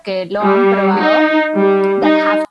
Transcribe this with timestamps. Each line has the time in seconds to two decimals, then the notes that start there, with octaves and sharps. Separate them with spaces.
0.42 G3
0.99 D#4
1.56 G3
2.02 D#4